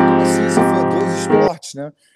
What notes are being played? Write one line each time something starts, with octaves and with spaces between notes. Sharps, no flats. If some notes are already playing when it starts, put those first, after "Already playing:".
Already playing: G#2 F3 C4 G4
G#2 F3 C4 G4
D#3 G#3